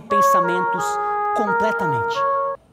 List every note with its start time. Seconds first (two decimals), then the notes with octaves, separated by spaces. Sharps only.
0.10 C#5
0.44 A#4
0.78 G#4
1.47 A#4
1.80 A#4
2.15 C#5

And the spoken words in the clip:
pensamentos completamente.